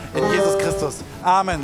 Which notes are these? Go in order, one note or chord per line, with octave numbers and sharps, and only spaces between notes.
C3
G#3
D#4
G3